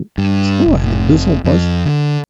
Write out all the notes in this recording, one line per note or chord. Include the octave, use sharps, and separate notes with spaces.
G2
F1
F2
D3